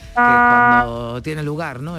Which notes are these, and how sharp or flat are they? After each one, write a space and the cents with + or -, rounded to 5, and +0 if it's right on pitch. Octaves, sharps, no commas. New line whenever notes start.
B3 -35